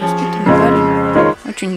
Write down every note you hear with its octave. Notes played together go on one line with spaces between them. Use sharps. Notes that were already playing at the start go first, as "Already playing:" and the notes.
Already playing: F3 C#4 G#4 C#5
F2 C#3 G#3 F4
D#3 G#3 F4 A#4 C#5